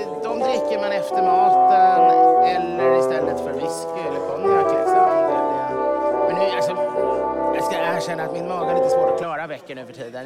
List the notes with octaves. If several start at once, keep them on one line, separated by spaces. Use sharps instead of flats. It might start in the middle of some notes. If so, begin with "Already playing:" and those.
Already playing: F#2 D3
C2 D4
C4
D4
C3
C2 F#4
C3
E3
E2
C3
E2
E3
F#2
F#2 G4
E4
F#2 F#4
E4
C2 D4
C2
B2
B2
C2
E3
C3
C2
F#2 C4
C4
E3